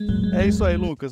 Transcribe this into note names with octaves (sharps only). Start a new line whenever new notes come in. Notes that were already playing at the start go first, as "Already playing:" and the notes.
Already playing: G#3
A#2 F#3
G#3
F#2 G#3
E2